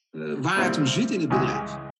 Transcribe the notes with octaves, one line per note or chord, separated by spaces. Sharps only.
A#2 G3 C4 E4
C#2 C#3 E3 G#3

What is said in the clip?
waar het om zit in het bedrijf.